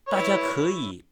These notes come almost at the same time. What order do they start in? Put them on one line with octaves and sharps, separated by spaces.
C#5 B4 E4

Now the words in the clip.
大家可以。